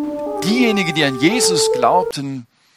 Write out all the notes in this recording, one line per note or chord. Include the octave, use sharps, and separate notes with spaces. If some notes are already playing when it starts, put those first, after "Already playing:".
Already playing: D4
G#4
G4
F#4
G4
A4
B4
A#4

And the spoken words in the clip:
diejenigen, die an Jesus glaubten,